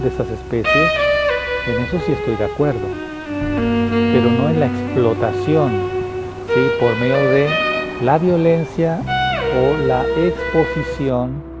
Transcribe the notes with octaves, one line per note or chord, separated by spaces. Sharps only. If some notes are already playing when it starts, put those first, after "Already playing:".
Already playing: F#4
D#5
D5
B4
G#4
F#4
D#4
D4
A#3
A#3
B3
D4
F#4
A#4
B4
D5
D#5
F#5
A#4
B4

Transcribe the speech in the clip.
de esas especies, en eso sí estoy de acuerdo, pero no en la explotación, ¿sí? por medio de la violencia o la exposición